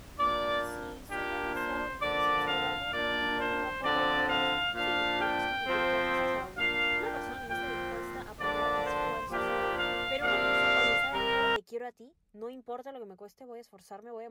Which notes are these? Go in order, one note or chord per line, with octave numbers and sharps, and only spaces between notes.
A#2 A#3 D4 D5
A#2 A#3 D4 G4
C5
D3 F3 A#3 D5
F5
A#2 A#3 D4 D5
C5
D3 F3 C4 D5
F5
A#2 F3 D4 F5
G5
F3 C4
A#2 A#3 D4 F5
G5
A#2 F3 C4 G5
D3 F3 A#3 D4 D5
C5
A#2 F3 A#3 D4 G4
F5
C3 F3 A#3 D4 F5
C3 G3 C4 A#4